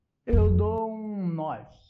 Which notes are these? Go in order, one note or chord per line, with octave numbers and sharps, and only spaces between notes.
F2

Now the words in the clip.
Eu dou um 9.